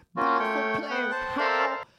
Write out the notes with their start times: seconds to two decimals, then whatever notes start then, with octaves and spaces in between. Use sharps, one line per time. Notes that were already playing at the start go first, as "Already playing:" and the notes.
0.17 A#3 C#4 F4 F#4
0.39 A3 C#5 G5
0.91 B3 F#5 G5
1.11 C5 A5
1.39 A4 A#4 C5 D5 E5 F5